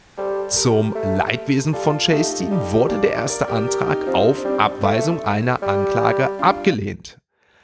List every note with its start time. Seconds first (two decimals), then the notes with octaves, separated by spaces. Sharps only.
0.17 G3 A4 C5
0.56 G4 A#4
0.95 A3
1.73 G3 F4 A4
2.12 A3 D#4 G4
2.51 G3 D#4 G4
2.89 D5 F5
3.29 A#4 D5
3.48 G4 A#4
3.67 G4 A#4
3.86 D#4 G4
4.06 F3 C4 D#4
4.36 D4
4.45 G3 C4 D#4
4.84 A3
5.62 G3
6.39 D4 F4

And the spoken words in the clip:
Zum Leidwesen von Chasteen wurde der erste Antrag auf Abweisung einer Anklage abgelehnt.